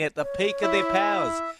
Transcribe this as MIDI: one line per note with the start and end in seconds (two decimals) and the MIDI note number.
0.23 1.12 73
0.63 1.50 64
0.63 1.50 76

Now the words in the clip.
at the peak of their powers.